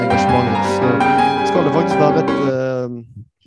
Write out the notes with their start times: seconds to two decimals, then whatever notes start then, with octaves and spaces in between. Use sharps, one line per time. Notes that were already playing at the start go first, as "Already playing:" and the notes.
Already playing: G3 C4 F5
0.10 G2 G5
0.28 G2 G#5
0.47 G2
0.55 A#5
0.64 G3
0.82 C#3
1.00 C#3 G5
1.18 C#3 G#5
1.37 G3
1.55 C#4
1.73 G3
1.91 C3 G5
2.09 C#4
2.28 C#4